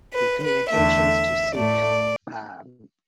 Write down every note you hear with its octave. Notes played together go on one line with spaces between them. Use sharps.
B4
B4
E2 D3 A3 E5
A2 A3 D5